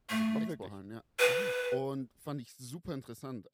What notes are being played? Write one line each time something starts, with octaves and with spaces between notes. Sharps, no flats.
A3
B4